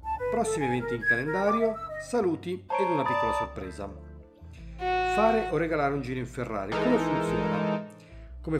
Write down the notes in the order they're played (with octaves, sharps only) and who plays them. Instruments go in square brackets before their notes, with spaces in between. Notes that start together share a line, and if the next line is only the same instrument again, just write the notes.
[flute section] A5
B4
A4
G#5
A#4
G#6
A#4
D6
E5
E6
D#5
[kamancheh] C5 C#5 [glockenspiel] A5 A#5 D7
[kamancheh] D5 A5 [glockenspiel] B5 D#6 A6
[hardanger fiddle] F#4
[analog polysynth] E3 G#3 D#4 A4 A#4